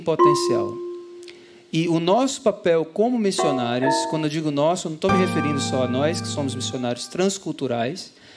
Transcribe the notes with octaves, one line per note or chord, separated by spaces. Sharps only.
F4 C6
F#4 A#4 E5 F#5 C#6
E4 A#4 D#5 E5
G#2 F3 A#3 G5 D6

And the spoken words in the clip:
potencial. E o nosso papel como missionários, quando eu digo nosso, eu não estou me referindo só a nós que somos missionários transculturais,